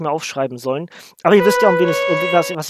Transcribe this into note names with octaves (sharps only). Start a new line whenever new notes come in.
B4
C#5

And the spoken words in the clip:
mir aufschreiben sollen. Aber ihr wisst ja, um wen es, um was, was